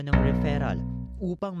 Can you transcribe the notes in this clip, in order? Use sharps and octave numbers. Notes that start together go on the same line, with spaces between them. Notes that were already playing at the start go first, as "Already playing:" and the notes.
B1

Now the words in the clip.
ng referral upang